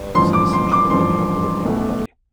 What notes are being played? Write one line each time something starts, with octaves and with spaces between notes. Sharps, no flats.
A1 G2 F3 C6
D6
C6
D6
A1 G2 F3 C6
B1 B2 A3